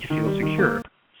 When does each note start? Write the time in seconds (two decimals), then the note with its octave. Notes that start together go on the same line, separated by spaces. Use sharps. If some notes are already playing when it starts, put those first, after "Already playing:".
0.10 D#3
0.26 G3
0.42 D#3
0.58 A#3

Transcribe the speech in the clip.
to feel secure,